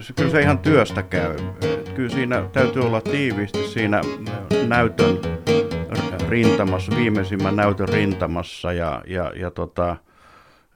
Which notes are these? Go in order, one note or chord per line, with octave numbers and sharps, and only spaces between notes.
C#3 E3
F#2
C#3 E3
F#2
D#3 A#3 C#4
F#2
D#3 A#3 C#4
F#2
D#3 A#3 C#4
F#2
D#3 A#3 C#4
A#2
G#3 C#4
A#2
G#3 C#4
A#2
G#3 C#4
A#2
G#3 C#4
E2
D#3 A#3 C#4
E2
D#3 A#3 C#4
E2
D#3 A#3 C#4
E2
D#3 A#3 C#4
F#2
D#3 A#3
F#2
D#3 A#3
F#2
D#3 A#3
F#2